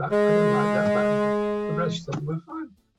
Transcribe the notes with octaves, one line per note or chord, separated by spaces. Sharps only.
G#3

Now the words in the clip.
I don't like that man. But the rest of them were fine.